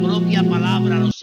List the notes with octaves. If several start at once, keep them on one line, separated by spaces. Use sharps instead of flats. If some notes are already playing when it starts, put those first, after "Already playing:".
Already playing: A#2 F3 G#3 F#4
B2 G#3 F#4